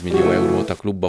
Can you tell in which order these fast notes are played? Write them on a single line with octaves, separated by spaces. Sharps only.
G3 F#4 C#3 E3 A3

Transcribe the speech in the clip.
millió eurót a klubba